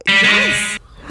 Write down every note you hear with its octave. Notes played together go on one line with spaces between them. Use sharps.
G3
G#3